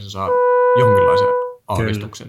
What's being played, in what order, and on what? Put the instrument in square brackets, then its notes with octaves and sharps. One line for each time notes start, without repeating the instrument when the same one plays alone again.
[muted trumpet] B4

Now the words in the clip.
se saa jonkinlaisen aavistuksen